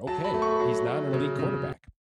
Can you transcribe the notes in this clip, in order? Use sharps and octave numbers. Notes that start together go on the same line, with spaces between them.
F#3 A5
B5
A3
C#6
F#3
F#3
C#3
C#3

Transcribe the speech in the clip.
Okay. He's not an elite quarterback,